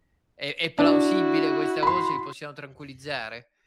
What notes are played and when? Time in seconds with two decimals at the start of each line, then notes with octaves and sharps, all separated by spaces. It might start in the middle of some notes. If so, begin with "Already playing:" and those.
0.79 D4 E4 F#4
1.83 B5 C6